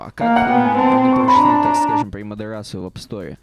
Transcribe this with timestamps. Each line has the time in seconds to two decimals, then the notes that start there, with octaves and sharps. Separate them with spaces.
0.21 A#3 F5
0.36 F#5
0.50 B3 G5
0.65 G#5
0.78 C4 A5
1.12 C#6
1.20 C6
1.28 B5
1.35 D4 A#5
1.50 A5
1.65 A#5